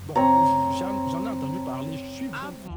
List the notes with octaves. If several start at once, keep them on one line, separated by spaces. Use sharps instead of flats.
C4 C#5 A#5